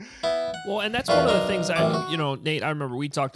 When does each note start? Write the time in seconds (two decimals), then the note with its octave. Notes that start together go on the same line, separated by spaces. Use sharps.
0.23 B3 E4
0.54 F#5
1.08 E2 A#2 F4 F#4 B4 C6
1.27 B1 D4 A#4 D#5 C6
1.76 A1 F#2 C3 D6
1.94 F#4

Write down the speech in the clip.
Well, and that's one of the things I, you know, Nate, I remember we talked